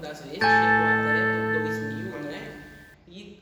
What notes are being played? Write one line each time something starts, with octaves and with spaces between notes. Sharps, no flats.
A2 A4 G#5 G6 A6